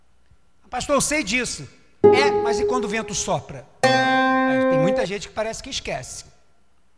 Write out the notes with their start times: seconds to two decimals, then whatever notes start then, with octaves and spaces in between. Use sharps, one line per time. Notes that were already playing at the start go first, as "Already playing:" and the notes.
2.04 G#4
3.84 C4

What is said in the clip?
Pastor, eu sei disso. É, mas e quando o vento sopra? Tem muita gente que parece que esquece.